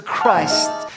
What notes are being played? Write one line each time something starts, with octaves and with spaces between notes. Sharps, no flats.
F#5 G#5 A5 F6
A#1 G#2
D#4 G#4 D#5 E5
D5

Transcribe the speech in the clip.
Christ